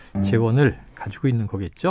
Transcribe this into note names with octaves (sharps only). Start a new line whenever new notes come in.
G2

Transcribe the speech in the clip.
재원을 가지고 있는 거겠죠.